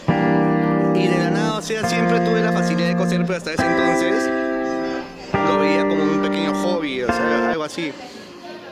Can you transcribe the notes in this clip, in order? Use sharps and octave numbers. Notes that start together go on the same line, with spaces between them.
E3 G3 A#3 D4 G4
F3 A#3 F4
C4 E4 G4
G3 D4 G4 A#4
A#3 F4 A4 C5 F5